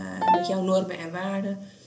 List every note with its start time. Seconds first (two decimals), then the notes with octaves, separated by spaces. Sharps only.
0.21 A4
0.28 A5
0.34 F4